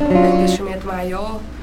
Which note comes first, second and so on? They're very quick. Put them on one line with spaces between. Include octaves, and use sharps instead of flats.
D4 C#4 F#3 F4